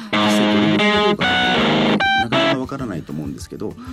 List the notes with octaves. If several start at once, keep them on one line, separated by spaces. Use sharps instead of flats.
G#2
G#3
B1 F#5
D#2 G#2
G5
C#3 E4